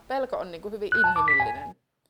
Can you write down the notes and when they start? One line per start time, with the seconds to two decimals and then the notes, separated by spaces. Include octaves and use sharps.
0.92 F#6
1.04 A5
1.16 D6
1.28 B6
1.40 G#5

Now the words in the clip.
Pelko on niin kuin hyvin inhimillinen